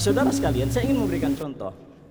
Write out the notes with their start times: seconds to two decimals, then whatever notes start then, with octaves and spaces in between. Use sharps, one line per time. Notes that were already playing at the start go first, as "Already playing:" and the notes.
Already playing: G#1 G#2
0.09 C#4
0.21 C4
0.33 C#4
0.42 C2 A#2
0.84 C4
0.88 C#4
1.23 C#4